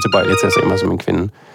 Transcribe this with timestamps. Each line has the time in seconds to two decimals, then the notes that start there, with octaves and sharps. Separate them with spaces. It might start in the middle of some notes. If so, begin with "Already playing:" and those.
Already playing: D#6
0.12 F6
0.22 A#4
0.32 D#6
0.52 D6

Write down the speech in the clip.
tilbøjelig til at se mig som en kvinde.